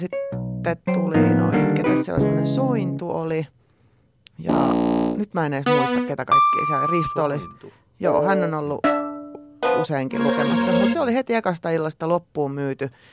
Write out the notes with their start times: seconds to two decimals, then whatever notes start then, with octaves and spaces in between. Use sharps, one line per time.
0.13 C#5
0.32 B1
0.87 F#3 C5 G5
1.14 A2 F3 A#3 B3 D#4
1.52 D3 D#3 G3 A#3 D4
1.84 C3 D#4 G4 B4
2.17 C#3 E3 G#3
4.49 A#1
5.66 B3
6.32 D6
8.05 D3
8.84 D4 E5
9.63 F3 B3
10.08 A#3 A#4 C5 C#5 G#6